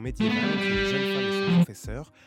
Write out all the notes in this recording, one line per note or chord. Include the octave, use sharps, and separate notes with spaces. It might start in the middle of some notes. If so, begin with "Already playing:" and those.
A3
B3
G3
G3
F3